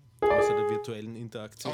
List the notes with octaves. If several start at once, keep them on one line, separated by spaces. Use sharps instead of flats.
G#4
D5
G#4